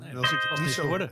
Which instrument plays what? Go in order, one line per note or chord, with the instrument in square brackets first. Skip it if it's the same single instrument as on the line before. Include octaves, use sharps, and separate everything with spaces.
[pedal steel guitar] C5 D#5